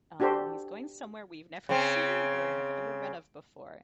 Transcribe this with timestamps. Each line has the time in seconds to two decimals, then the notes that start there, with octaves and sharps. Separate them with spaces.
0.20 D4 F#4 G4 A4 C5
1.69 C#3 C4